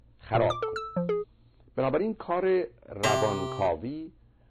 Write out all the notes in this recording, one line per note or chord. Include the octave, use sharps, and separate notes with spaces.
A#2
D6
A4
E6
F3
G#4
C3 G4 A#5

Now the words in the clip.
خراب کنه. بنابراین کار روانکاوی